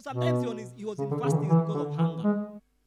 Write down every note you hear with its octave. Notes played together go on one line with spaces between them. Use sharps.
B2
C#3
D3
C#3
E3
D3
E3
D3
E3
G#3